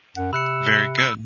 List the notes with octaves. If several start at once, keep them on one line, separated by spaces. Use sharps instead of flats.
F#2 F#5
C3 B5 E6 F#6 C#7
E6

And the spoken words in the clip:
Very good.